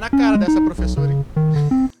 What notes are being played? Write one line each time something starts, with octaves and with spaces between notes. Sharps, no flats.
C#4
G#3
D#4
B1
C#3
D#3
D3
C4